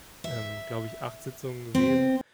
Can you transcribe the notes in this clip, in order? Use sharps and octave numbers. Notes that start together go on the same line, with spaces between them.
E5
C4